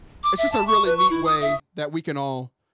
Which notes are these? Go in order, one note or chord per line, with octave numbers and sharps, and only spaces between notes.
D6
E5
A5
C#6
B4
C#6
E4
D#6
E5